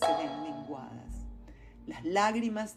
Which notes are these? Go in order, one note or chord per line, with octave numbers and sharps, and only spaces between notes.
E5 F#5 G#5